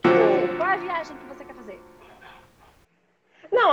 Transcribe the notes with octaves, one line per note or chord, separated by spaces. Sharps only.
A#2 D3 F3 F#3 A3 C4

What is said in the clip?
quer fazer? Sim. Qual é a viagem que você quer fazer? Não,